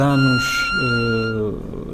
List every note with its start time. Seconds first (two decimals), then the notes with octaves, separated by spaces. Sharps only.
0.13 F6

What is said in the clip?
anos, uh,